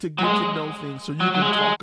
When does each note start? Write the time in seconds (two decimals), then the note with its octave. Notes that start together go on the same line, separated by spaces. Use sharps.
0.18 F#3
0.24 G#3
1.20 F#3
1.35 F#3
1.42 G#3
1.53 G#3